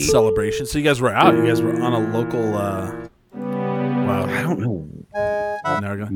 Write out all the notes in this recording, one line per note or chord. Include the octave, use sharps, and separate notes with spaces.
A4
A#2 E3
C#3 G3 B3
G#3 G#5
G2 D3 F3 E5 F#5 B5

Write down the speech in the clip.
celebration. So you guys were out. You guys were on a local. uh Wow. I don't know. Narragansett.